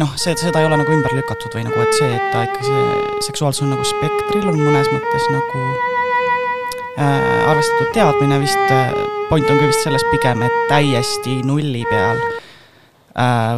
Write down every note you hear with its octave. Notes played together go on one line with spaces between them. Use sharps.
A#4
A4
G4
G#4
G#4
A4
A#4
B4
A#4
G#4
G4
G#4
A4
A#4
A#4
G#4
A#4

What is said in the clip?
noh, see, seda ei ole nagu ümber lükatud või nagu, et see, et ta ikka see seksuaalsus on nagu spektril, on mõnes mõttes nagu äh, arvestatud teadmine vist, point on ka vist selles pigem, et täiesti nulli peal äh,